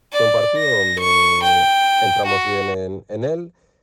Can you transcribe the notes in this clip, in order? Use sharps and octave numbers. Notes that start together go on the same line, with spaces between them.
D5
A#6
C#6
G5
F#4